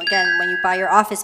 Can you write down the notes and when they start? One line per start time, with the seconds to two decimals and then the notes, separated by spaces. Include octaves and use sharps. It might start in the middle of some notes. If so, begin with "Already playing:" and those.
0.01 F7
0.07 G#6
0.13 B6
0.19 G#6
0.25 G6